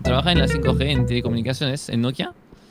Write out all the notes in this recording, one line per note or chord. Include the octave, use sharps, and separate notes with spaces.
D2 C3 F3 E5
C#2 C#3 E3 B4
A#4
D2 C3 F3 A4
C2 B2 B4
G2 D3 F3